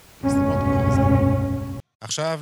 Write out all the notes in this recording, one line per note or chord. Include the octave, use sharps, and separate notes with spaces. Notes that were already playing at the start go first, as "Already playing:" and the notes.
F1 C#2 G2 B2 C#4